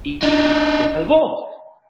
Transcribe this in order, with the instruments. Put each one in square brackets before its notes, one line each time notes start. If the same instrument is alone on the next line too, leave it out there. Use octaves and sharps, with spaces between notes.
[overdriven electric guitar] D4 D#4